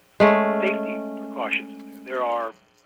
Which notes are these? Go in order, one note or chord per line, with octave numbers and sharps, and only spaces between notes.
G#3 A3 C#4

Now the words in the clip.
safety precautions in there. There are